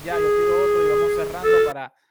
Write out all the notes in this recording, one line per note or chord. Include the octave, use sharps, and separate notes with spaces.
G#4
A4